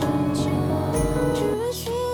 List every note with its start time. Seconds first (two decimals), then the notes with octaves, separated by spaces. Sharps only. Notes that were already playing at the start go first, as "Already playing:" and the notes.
Already playing: F#1 F#2 D4
0.08 D3
0.24 D3
0.39 F#1
0.55 F#1
0.70 F#1 D#4
0.85 D3
0.93 A#4
1.01 F#1
1.16 D3 B4
1.32 D3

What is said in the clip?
只为寻